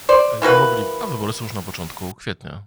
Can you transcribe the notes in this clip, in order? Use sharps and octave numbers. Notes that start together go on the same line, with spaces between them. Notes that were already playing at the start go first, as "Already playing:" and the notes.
C5 D5
E3 A#3 F#4 B4